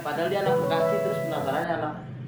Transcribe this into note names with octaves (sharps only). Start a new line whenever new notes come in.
C#3 E3 G#3
C#3 E3 G#3 B4
C#5
C#3 G#3 E5
C#3 G#3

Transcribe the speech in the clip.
Padahal dia anak Bekasi terus penatarannya anak